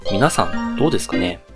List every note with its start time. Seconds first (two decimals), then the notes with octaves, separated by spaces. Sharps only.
0.05 C5 C#5 D#5 G5
0.23 D#6 G6 F7
0.37 D6 G#6
0.53 A#3 A#5
0.77 F7
1.12 C4 D#4 F4 B4 D5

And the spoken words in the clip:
皆さんどうですかね？